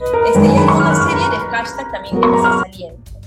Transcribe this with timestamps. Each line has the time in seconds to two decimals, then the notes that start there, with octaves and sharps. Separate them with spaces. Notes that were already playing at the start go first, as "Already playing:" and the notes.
Already playing: B4 D#5
0.13 A#4
0.35 F#2 D#3 G#3 B4
0.46 G#5
0.57 B5
0.68 C#6
0.79 F6
0.90 F#6
1.01 F6
1.08 B5
1.12 A#5
2.11 F#3 B3 F#4 A#4
2.23 C#6
2.34 A#5
2.44 F6